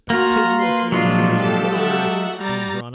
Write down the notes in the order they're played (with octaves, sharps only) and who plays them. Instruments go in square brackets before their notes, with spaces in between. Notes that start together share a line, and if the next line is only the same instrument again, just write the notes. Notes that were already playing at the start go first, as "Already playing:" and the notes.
[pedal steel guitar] A#3 F4 [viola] F#4 A#5
[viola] B4 C6
[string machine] A#2 F3 [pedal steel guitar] F#3 G#3 F4 [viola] D4
[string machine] G4 A4 A5
[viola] E5 F#5
[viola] G3 [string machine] A#5 A6